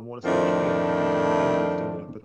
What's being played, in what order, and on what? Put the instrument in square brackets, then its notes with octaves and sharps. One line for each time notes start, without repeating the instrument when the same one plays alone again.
[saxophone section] F2 A2 D#3 F3 A3 D4